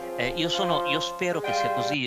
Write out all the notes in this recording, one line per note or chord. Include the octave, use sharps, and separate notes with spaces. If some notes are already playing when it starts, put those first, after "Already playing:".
Already playing: F3 C4 F4 G#4 C#5
C#4 F4 C5
G#3
G3 F4 G#4 C5 G5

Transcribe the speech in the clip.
Eh, io, sono, io, spero che sia così.